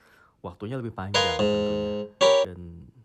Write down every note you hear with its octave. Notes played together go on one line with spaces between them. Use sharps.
A#4 B4 D#5 F5 G#5 C6
G#2
C#4 G4 A#4 B5